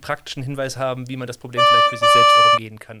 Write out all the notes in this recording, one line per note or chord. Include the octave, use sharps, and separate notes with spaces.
D5
D5